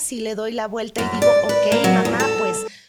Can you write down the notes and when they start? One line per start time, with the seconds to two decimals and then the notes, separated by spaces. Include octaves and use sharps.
0.98 F#2
1.22 D5
1.49 B4
1.72 A#3
1.84 F#3
2.05 E2
2.20 A4